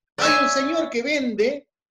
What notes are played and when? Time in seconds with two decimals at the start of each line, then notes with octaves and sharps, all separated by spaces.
0.18 D5
0.21 E5
0.24 C#5
0.28 G#5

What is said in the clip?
Hay un señor que vende